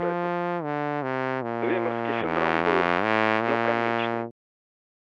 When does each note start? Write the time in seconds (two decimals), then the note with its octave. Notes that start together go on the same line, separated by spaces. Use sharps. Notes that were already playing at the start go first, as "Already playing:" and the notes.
Already playing: F3
0.63 D3
1.02 C3
1.42 A#2
2.22 E2
2.62 F2
3.03 A2
3.42 A#2